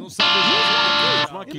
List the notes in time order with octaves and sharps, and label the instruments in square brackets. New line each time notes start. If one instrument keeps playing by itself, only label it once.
[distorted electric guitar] D4 F4